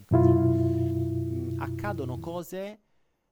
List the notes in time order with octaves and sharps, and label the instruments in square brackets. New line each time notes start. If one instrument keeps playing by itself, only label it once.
[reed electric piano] F#2 B2 E4 F4